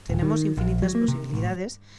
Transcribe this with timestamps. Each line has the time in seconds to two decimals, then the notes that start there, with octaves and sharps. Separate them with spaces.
0.10 D#1
0.22 D#3
0.57 A#1
0.82 F#3
0.95 A#3
1.08 C3
1.34 A1